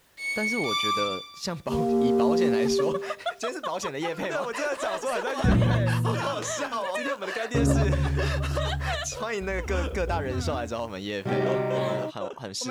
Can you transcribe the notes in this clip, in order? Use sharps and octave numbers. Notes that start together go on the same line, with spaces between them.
C#7
D6
A#3 G4
A#2 E3
D2 C#3
A#1
D2
A#1
F#2
E2
C3 G3 D#4 F#4 G4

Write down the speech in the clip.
但是我觉得，像保以保险来说，今天是保险的叶配吗？我真的讲说好像叶配，好好笑哦。今天我们的干爹是欢迎那个各 各大人寿来找我们叶配哦，我们很很适合。